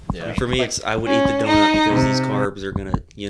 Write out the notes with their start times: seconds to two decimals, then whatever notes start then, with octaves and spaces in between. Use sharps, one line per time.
1.05 C#4
1.46 D#4
1.90 C3